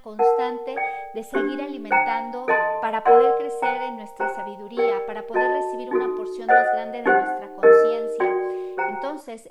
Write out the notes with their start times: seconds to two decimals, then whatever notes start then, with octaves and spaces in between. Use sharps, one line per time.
0.19 A#4 F#5 A5
0.76 A4 D5 G5
1.34 D4 G4 C5
1.91 C5 G5 A#5
2.48 A4 D#5 A5 C6
3.05 A#4 D5 F#5 C6
3.62 C5 G5 A#5
4.20 G4 C5 G5 A#5
4.77 G4 A#4 D5 G5
5.34 F#4 A4 D#5 A5
5.91 D#4 F#4 A4
6.49 A4 C5 D#5 F#5
7.06 D#4 G4 C5 F#5
7.63 D#4 G4 A#4 D#5
8.20 F#4 A4 D5 G5 C6
8.77 G4 C5 G5 A#5